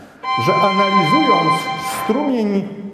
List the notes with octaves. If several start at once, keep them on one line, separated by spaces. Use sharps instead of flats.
G5 C6